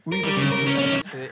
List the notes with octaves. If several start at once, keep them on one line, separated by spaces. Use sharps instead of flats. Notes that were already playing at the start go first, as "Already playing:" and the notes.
A#4
G3
C#3
A#4
C#4
B1 C#4